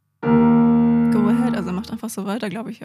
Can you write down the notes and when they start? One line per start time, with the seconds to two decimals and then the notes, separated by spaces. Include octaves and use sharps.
0.23 D#2 A#4